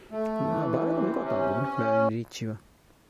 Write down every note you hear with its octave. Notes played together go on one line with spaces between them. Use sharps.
A3
E3
C3
C#4
C#4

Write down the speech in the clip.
まあ、バラードも良かったんだけどね、ライオネル・リッチーは。